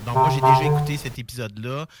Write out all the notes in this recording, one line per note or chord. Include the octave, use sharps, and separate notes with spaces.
C3
C3
D3